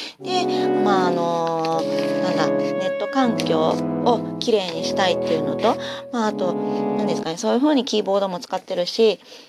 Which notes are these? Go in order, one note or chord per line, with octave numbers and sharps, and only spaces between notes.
C#3 G#3 B3 D4 F#4
C#3 E3 G#3 D4 C#5
G#2 E3 B3
E2 B2 G#3 C#5
D2 C#3 G#3 B3 D4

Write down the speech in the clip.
でまああのー、なんだネット環境をきれいにしたいっていうのと、まあ、あと何ですかねそういう風にキーボードも使ってるし